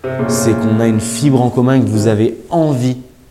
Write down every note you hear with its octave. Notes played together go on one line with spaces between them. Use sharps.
C3
A#2 C#3
A#2 C#3
C3 D#3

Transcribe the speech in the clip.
c'est qu'on a une fibre en commun et que vous avez envie,